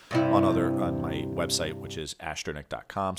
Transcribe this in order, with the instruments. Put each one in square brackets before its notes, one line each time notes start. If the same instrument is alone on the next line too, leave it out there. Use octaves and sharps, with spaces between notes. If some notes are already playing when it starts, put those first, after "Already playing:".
[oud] G2 C3 E4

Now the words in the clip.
on other on my website, which is astronick.com.